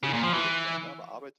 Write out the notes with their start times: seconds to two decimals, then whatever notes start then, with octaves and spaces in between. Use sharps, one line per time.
0.03 C#3
0.13 A#2
0.23 F3
0.34 E3